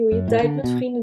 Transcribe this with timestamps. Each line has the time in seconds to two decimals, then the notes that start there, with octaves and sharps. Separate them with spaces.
0.12 F#2
0.28 A2
0.42 D3
0.64 B2